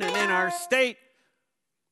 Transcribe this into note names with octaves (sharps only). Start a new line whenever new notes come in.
G#4
B4
F5
F4